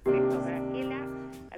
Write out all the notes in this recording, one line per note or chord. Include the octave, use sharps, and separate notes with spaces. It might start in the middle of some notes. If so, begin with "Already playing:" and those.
C3 D#3 A#3 D4 G4